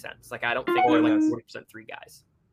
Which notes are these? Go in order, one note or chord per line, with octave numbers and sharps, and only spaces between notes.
F4
F#5
D#4